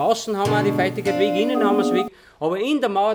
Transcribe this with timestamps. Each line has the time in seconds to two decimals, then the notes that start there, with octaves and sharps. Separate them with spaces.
0.45 B2 D3 G#3
1.05 C4 D4 F5
1.55 A#3 B3 G#4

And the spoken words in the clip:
Außen haben wir die Feuchtigkeit weg, innen haben wir es weg, aber in der Mauer,